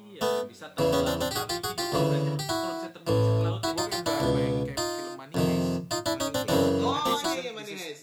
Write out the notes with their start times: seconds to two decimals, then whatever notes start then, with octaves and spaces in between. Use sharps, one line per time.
0.21 A3 B3
0.78 E2 C#3 E3
0.93 B3 C#4
1.06 C4 D4
1.21 C4 D4
1.31 G4
1.36 F#4 G#4
1.49 F4 G4
1.64 F#4 G#4
1.78 F4 G4
1.92 D2 C#3 E3
2.39 G4
2.49 E4 F#4
3.07 A1 A2 E3
3.63 E4 F#4
3.78 D#4 F4
3.92 F4 G4
4.06 D4 E4
4.20 C#2 B2
4.77 D#4 F4
5.34 F2 C3 D#3
5.91 D#4 F4
6.06 D4 E4
6.20 C#4 D#4
6.34 C4 D4
6.48 F#2 C#3 E3 C4 D4
7.06 A#3 C4
7.24 E4 F#4